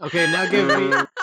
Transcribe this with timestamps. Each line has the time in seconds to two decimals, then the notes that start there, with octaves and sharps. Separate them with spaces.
0.16 G#5
0.53 C#3